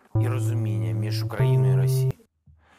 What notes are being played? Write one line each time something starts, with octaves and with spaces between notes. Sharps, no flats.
A2
C3